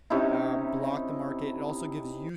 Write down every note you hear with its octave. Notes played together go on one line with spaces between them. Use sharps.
C3 C#4 D#4 E4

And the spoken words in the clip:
Um, block the market. It also gives you